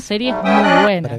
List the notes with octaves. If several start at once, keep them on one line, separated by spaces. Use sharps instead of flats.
G#2 G3 A3
D3 B3 C#4 E5 G5 D#6
C#4 D4 D5 D#5 F#6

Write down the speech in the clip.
series muy Pero a buenas.